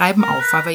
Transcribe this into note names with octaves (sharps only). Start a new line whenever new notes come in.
A#4
B4